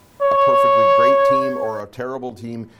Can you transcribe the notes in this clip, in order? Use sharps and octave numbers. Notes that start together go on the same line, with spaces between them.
C#5